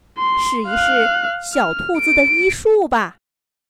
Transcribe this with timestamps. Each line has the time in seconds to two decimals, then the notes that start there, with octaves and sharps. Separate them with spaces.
0.18 C6
0.68 F5 F#6
1.53 F6
1.98 D7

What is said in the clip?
试一试小兔子的医术吧，